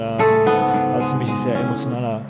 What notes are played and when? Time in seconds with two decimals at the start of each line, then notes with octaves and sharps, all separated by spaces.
0.18 G#3 A3 A4
0.46 G#2 B3
0.74 G#2
1.00 G#3
1.28 G#3
1.55 A2 C#4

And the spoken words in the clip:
ähm, war es für mich ein sehr emotionaler